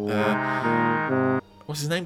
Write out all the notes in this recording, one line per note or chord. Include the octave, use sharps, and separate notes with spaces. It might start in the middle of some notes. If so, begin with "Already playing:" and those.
Already playing: G#2
C3 G#3 D#4
A#2 D#3 G#3 D#4 A#4
G#2 C3 G#3